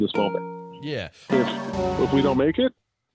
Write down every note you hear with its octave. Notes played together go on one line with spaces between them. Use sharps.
F3 C#4 A#4
C#2 G3 A#3 C#5 E5 G6 A6
B1 F2 C#3 F#3 G3 F#4 A5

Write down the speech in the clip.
this moment. Yeah. If if we don't make it,